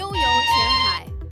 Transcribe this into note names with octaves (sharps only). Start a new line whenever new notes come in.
A#5
C6